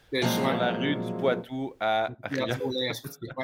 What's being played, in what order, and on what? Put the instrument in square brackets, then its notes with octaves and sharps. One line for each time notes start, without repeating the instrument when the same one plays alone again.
[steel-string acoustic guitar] A#2 F3 F#3 G#3 C4